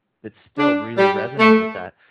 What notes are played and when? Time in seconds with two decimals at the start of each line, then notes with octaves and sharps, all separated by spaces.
0.58 D4
0.98 G3
1.38 A3